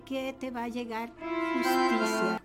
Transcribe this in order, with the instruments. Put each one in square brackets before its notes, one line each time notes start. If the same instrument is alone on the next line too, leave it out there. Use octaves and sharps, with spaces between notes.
[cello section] E4 F4
[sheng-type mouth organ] C4 C6 G6
A3 F6